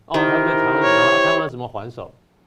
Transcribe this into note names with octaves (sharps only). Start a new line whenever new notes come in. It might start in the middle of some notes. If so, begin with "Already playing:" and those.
D#3 E4 G4 A#4 C5
C#5